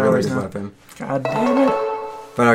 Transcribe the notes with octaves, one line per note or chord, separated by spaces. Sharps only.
E5
A4
C#5
C#5
A4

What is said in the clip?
really good now. weapon. God damn it! But